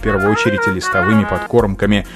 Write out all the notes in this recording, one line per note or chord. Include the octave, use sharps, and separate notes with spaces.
F#4
F4
G#4
A#4
C5
A#4
F#4
F4
F#4
C#4
G#3